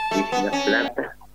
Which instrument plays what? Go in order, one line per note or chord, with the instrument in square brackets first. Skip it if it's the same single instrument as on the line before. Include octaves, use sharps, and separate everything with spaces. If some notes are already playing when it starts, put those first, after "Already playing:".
Already playing: [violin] A5
[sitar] A3
B3
C#4